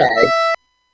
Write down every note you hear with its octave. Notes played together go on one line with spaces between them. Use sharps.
E5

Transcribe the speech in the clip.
said